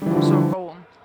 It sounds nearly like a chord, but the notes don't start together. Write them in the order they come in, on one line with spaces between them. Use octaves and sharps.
G3 E3 F3 D3